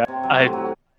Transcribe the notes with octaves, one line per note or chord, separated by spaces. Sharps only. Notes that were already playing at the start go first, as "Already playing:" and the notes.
Already playing: C#5
C3
F#3
A2
F#3